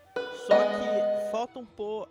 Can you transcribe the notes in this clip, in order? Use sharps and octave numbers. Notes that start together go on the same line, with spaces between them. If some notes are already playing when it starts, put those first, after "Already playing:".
B4
G#3 B3 D#5